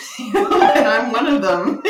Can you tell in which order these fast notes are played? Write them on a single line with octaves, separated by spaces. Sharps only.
G5 G#5 D5